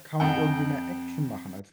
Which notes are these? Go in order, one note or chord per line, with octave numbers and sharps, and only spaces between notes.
F2 F#5 G5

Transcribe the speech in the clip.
kann man irgendwie mehr Action machen als